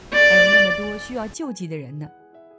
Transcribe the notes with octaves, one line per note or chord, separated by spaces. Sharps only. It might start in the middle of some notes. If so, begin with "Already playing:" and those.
D5